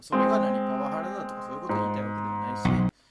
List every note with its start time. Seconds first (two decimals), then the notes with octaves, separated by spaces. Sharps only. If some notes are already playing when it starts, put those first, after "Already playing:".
0.12 G#3 C4
1.69 G#2
2.65 B1